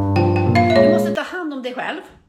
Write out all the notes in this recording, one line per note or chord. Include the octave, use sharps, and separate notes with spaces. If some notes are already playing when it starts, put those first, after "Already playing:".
Already playing: G2
F3 G5
G5
A#2
F5
E5
G#3 C#5